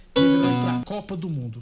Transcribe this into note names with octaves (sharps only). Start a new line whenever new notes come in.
C#4 B4
B2